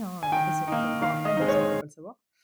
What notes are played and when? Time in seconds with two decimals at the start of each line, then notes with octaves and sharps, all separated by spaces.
0.23 G#5
0.32 D#3 G5
0.68 A#3 D#4
1.02 D#3 F5
1.25 D#5
1.37 G#3 C4 D#4
1.48 C#5